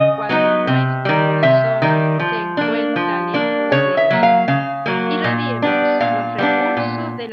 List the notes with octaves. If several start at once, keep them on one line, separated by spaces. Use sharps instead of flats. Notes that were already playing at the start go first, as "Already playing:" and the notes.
Already playing: C#3 D#5
F#3 B3 D#4
C3
D#3 G3
C3 E5
D#3 G3
F3
A#3 D4
F3
A#3 D4
C#3 C#5
E5
F#3 A#3
F5
C#3 F5
F#3 A#3
A#2
G3 B3 D4
A#2 F5
G3 B3 D4
A#2